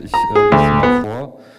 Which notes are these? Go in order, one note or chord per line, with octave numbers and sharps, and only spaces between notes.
A#5
G#4
D2
B3